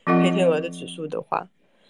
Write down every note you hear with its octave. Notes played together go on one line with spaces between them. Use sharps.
F3 C4 F4 A4 D#5 F#5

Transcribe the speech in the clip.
黑天鹅的指数的话。